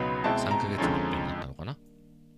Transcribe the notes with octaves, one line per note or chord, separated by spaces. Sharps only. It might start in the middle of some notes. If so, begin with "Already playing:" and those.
Already playing: C#2 B2 F#3 B3 D#4 B5
B2 G#3 C4 E4 A5
A#5
F2 D3 F3 G#3 C#4